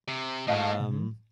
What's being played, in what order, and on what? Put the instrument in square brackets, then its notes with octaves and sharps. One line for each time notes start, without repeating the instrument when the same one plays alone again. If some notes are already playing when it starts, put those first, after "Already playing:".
[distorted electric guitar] C3
[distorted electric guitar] A2 [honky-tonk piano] D#5 F5 A5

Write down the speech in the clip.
Ähm, Mhm.